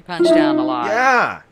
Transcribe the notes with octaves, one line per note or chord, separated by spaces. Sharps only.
F4
E5
D#4